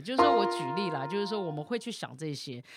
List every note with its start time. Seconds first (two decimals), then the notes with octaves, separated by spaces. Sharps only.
0.18 F4 A#4 A#5 C6